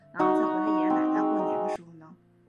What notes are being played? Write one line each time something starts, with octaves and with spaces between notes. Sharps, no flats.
D#4 F#4
D#4
D#4
C4
G#3
D#4